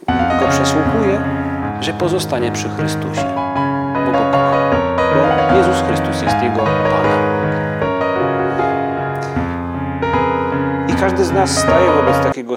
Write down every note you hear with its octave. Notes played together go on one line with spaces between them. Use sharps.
F2 F#5
F5
D#5
C#5 F5
C#3
F2
C#3
G#2
D#3
G#2
D#3
F#2 C#5 F5
G#5 B5
C#3 G#5 B5
F#2 B4 D#5
C#5 F5
C#3 C#5 F5
B4 D#5
F2 A#4 C#5
B4 D#5
D#3
F5
F#5
C#5 F5
F2 C#5 F5
D#3
G#2 F5 G#5
C#5
D#3 B4 D#5
D#5
A#4 C#5
G#2 G#4 B4
D#3
F#2 A#4 C#5
B4 D#5
F#4
C#3 F4
F#4
F#4
F#2 F4 G#4
C#3
F2
C#3
A#4
F2 G#4 B4
C#3
F2
C#3
D#5
F2 A#4 C#5
B4 D#5
C#3 C#5 F5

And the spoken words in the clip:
go przesłuchuje, że pozostanie przy Chrystusie, bo go kocha, bo Jezus Chrystus jest jego Panem. I każdy z nas staje wobec takiego